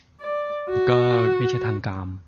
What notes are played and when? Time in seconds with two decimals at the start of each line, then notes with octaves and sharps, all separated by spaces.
0.21 D5
0.69 F#4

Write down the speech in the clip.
ก็ไม่ใช่ทางกาม